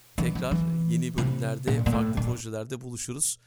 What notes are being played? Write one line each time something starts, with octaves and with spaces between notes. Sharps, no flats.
E3
F3
E3
C3
A#2
A#2
A2
A#2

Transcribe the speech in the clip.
tekrar yeni bölümlerde, farklı projelerde buluşuruz.